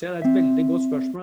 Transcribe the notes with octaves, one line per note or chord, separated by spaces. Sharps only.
C4 E5